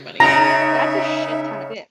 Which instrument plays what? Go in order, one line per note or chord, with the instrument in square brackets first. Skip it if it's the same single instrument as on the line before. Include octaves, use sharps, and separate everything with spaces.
[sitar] C#3 [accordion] D#4 E5 [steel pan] A#5